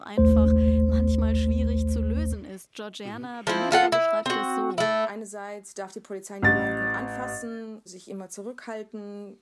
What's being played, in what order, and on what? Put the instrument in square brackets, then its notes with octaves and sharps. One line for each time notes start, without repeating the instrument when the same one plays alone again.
[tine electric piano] A#1 D#2 A3 C5
[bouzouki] F3 C4 E4
F3 F4 A4 F#5
E4
C4 F#4
A3 E4
[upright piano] A1 A6